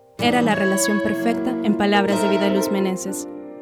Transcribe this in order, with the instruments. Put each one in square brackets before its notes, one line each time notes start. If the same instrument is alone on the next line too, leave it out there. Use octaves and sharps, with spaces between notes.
[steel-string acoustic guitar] E3 G3 [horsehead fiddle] D#4
[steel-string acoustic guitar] E4 [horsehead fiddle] C#5
[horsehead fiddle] F#3 A#3
[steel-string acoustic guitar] D#4 C5 E5 [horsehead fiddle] A4 A#4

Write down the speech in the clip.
era la relación perfecta en palabras de Vida Luz Meneses.